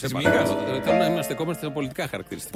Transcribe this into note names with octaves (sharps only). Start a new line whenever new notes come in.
G#1 D4 E4 B4 F#6
A3 C#5 D#5 F5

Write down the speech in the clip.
Της μύγας; Θέλω να είμαστε ακόμα στα πολιτικά χαρακτηριστικά.